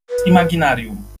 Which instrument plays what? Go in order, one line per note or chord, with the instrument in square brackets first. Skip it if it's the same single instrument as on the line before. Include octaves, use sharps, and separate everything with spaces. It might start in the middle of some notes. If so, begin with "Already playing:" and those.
[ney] B4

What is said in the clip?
z Imaginarium,